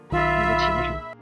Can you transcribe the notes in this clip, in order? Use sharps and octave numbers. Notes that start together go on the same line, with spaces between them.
B1 D#3 F4 E5 B5